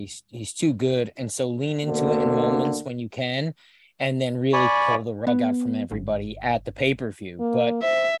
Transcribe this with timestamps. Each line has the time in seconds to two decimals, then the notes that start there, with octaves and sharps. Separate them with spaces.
1.85 D2 B2 D3 A#3
4.53 D5 G#5 B5 C#6
5.27 B3
5.92 G1
7.40 A#3
7.83 C5 E5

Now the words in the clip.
He's, he's too good. And so lean into it in moments when you can, and then really pull the rug out from everybody at the pay per view. But